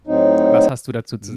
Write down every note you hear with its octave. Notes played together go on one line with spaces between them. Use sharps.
A2 F#3 C4 D#4